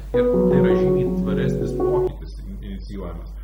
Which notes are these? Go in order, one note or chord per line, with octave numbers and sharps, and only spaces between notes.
B3
F#3
F#3
F#4
F#4
F#3
C#3
B3
F#4
F#4